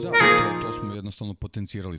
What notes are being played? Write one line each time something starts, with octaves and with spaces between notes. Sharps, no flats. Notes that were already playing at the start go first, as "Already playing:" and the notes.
Already playing: A#2
A#4
F3 A#3 D#4 G#4